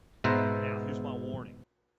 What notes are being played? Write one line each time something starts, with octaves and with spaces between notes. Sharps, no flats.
G#2 B2 B4 C5 E5 A#5